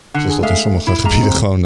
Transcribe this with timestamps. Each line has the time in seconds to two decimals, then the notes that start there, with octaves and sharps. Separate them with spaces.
0.15 D3 F#5
0.29 G#4
0.43 G#3 A3 E5 F5
0.87 E4
1.05 A#2 G#3 A#5
1.23 C4